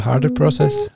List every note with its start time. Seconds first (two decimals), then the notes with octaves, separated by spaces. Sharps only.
0.14 B3
0.60 G#4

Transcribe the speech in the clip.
harder process